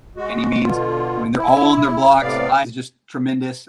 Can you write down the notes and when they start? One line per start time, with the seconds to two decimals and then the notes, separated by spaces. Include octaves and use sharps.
0.17 G#3 F#4
0.62 B2 D3 F4
1.37 E4
2.22 A2 C3 B3 D5 F5